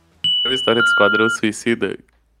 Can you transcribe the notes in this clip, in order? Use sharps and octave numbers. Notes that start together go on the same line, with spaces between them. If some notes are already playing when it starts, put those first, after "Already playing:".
F#7
F6